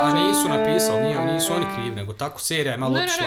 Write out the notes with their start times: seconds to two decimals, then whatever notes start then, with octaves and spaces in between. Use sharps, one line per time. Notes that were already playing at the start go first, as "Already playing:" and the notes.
Already playing: D4
0.47 A3
1.14 E3
1.47 G3